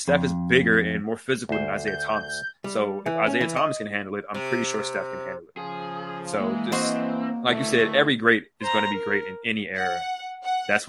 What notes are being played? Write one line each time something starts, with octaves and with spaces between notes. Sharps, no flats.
F2
D2 C5
G6
G3
E3
C#4
E3
D#5
C3
C#3 F3 G#4
E3 G#3 A#3
C4 F#4 C5 D#5
D3 A3 E4
C5 A#5
A#4
F#5
F#5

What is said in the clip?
Steph is bigger and more physical than Isiah Thomas. So if Isiah Thomas can handle it, I'm pretty sure Steph can handle it. So just like you said, every great is going to be great in any era. That's